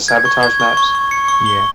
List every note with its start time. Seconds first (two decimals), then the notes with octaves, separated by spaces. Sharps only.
0.08 G#6
0.25 C#6
0.43 G#6
0.60 C#6
0.77 C#6
0.95 C#6
1.11 C#7
1.29 C#6
1.46 G7